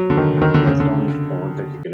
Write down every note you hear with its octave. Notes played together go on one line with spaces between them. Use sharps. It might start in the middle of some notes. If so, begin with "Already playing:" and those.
Already playing: F#3
D3
D#3
D#3
D3
C#3
D3